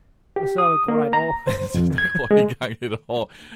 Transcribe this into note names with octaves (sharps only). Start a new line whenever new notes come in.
G4
D#6
A#3
A#5
C5
F2
G#6
G#3